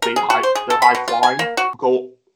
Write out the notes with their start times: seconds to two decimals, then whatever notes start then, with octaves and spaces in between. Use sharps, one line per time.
0.02 A#4
0.16 G#4
0.30 F#4
0.43 C5
0.55 G#4
0.70 A4
0.82 B5
0.95 B2
1.08 F4
1.23 G#5
1.39 A#3
1.57 F#4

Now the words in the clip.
They high they're high flying, go